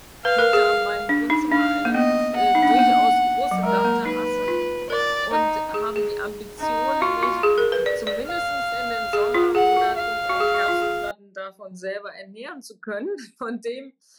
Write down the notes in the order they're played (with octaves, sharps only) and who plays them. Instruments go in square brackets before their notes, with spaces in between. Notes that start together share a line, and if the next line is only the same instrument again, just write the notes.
[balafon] B4 [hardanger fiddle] F5
[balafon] A#4
G#4
D4
D#4
[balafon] D4 [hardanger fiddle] F5
[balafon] A#3
[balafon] B3 [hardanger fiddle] D#5
[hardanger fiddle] F#5
[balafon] D#4
D4
B3
A#3
F#3
[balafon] G#3 [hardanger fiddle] A#4
[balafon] A#3
[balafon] D#4 [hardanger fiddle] B4
[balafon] F4
[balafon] A#4 [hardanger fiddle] D5
[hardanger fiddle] D#4
[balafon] G#4
G#4
[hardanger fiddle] D#4
[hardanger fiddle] F4 [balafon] F#4
[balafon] F#4
G#4
A#4
B4
D5
D5
[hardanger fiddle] F5
[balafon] G#4
F4
[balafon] G#4 [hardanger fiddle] F#5
[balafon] F#4
[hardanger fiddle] F5
[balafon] F#4
G#4
F#4
F4
G#4